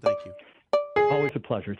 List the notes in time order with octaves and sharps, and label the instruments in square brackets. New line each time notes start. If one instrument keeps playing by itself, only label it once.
[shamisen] D5
D5
[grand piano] G#4